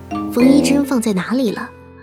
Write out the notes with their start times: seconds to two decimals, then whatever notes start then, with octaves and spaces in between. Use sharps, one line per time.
0.11 G#2 F5 D6
0.40 E2 C4 C5 C#5